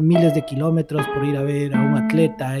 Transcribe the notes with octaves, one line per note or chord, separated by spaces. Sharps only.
E5
G#4
A3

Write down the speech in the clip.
miles de kilómetros por ir a ver a un atleta,